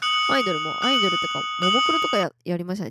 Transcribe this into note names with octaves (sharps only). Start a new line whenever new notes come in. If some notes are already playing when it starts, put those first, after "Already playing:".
D#6 F#6 C#7 F#7
D#6 F#6 C#7 F#7
D#6 F#6 C#7 F#7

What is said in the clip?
アイドルも、アイドルってか、ももクロとかややりましたね。